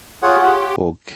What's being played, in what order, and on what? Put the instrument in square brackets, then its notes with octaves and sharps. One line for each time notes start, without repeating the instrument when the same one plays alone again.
[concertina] F4 G#4 C#5 F#5 [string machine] G4